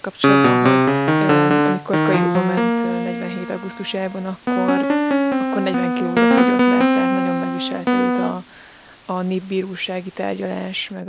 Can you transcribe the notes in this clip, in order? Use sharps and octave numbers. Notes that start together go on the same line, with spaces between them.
C#3
B2
C3
C#3
D#3
D3
D3
D#3
F3
F#3
A#3
B3
C#4
C#4
D4
C#4
C4
B3
A#3
C4
B3
B3
C4
B3